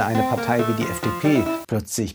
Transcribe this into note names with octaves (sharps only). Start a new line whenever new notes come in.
C4
A#3
A3
F3
F3
G3
E4
E4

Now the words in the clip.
eine Partei wie die FDP plötzlich